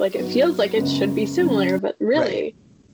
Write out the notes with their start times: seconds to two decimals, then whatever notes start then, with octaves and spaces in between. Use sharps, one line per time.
0.15 G#2 F#3 B3 F#4 B4
0.76 F#2 C#3 G#3 B3
1.38 C#3 F#3 C#4